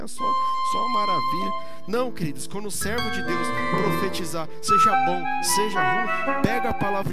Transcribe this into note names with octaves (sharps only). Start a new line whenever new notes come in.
C6
D#2 G#3 E6 G#6 A6
B2 A#3 F#5 C#6 G6
C5 D5
B3 B6
F#3 A4 C6
F2 E3
E6
G5
G#5
B5
F#4
E5
C#4
G5
G#5